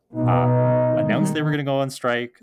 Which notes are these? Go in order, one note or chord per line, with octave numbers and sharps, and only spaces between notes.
B2 D#4
D#3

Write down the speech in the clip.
uh, announced mm-hmm. they were going to go on strike.